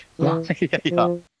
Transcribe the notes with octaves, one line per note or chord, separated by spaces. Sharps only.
E3
F3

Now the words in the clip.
いやいや、